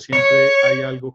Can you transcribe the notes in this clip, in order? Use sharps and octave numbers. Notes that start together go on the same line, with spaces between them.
C#5